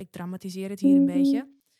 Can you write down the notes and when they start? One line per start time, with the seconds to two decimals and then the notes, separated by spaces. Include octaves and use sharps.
0.84 C#4
1.15 C#4